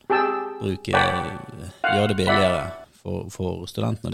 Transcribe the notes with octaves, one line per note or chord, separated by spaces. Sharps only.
G4 G#4 G5 A5 E6
C#5 D5 F#5 G5 A5 B5
F5 F#5
D5 E5 F#5 B5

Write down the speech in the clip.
bruke gjøre det billigere for, for studentene.